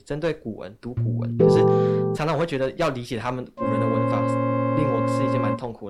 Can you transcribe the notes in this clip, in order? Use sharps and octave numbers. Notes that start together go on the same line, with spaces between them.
A#2
E3 G#3 G4 A4 B4
A#2 G4
A#2 C#4 C5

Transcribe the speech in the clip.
针对古文，读古文，就是常常我会觉得要理解他们古人的文法，令我是一件蛮痛苦。